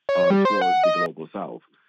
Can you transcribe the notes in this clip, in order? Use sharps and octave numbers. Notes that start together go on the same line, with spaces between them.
C#5
G3
C5
F#5
D#5